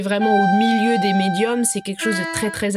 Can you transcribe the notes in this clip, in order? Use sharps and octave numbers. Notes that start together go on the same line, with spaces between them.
G5
E4